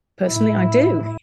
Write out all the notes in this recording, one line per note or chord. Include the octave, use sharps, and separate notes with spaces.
A2 E4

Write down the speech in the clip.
personally i do